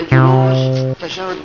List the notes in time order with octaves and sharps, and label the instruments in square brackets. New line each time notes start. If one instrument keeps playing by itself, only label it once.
[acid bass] C3